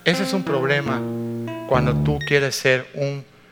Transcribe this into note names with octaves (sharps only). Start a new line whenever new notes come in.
C4
E3
A#2
E4
D2
A#6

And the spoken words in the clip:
Ese es un problema cuando tú quieres ser un